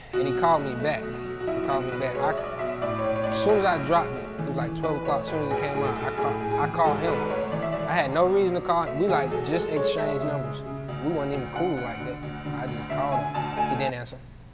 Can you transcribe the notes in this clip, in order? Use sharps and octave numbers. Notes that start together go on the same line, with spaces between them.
B2 F#4
F#3
A3
A3
B2
F#3
F#4
B1 E4
B2 F#4
B2 B4
G#3 C#5
E5
B1 D5
B2 E5
A2 D5
C#5
A2
C#5
A2 D5
C#5
B1
B1
G#3
A3
E3
E3
E3 B4
A3 C#5
A2 B4
B1 G#4
A2 G#4
A4
B1
A2 G#4
A2
G#4
E3
G#2 A4
G#1 B4
A3 C#5
E3 D5
E5
G#1 D5
G#1
B2
F#3
F#3
A3 E5
E2 G#4
F#3 A4
G#3 A4
G#3 C#5
G#3 E5
C#3
G#3
C#3
D2
D2
D2
D3 F#5
D2
D3
D2
D3
D2
D3 E5
D3 G#5
D2 A5
A3 G#5